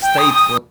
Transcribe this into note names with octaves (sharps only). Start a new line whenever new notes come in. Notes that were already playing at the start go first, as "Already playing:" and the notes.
G5
D#6
D#6